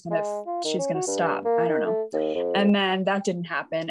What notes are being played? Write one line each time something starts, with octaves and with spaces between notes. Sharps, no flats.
G#3
F4
D#3
C#4
F#4
G2
A#3
D#3
A3
D#2
F2